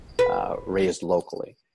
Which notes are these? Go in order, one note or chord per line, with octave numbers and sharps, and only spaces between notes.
B4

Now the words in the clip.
uh, raised locally.